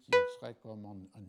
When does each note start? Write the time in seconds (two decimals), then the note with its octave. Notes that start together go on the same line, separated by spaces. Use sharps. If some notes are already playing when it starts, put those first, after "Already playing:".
0.13 B4